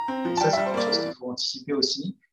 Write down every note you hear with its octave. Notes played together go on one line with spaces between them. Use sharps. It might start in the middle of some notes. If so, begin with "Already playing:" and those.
Already playing: A#5
C4
F3
A5
G3 G5
G3 E5
C5
A#3 D5
E3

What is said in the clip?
Et ça, c'est quelque chose qu'il faut anticiper aussi.